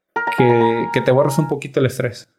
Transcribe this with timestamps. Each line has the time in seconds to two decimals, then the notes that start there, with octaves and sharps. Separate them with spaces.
0.16 A#4
0.27 A#5
0.38 G#5
0.49 A#5
0.60 A#5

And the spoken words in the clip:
que, que te borras un poquito el estrés.